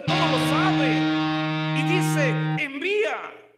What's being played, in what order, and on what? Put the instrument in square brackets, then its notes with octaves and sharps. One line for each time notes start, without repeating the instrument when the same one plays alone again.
[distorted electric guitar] D#3 C#5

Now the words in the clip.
todo lo sabe. Y dice, envía,